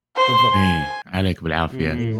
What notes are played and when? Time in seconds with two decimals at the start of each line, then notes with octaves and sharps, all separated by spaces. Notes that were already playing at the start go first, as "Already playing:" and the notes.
0.16 C5
0.54 G#5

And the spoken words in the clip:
بالضبط اي عليك بالعافية مم.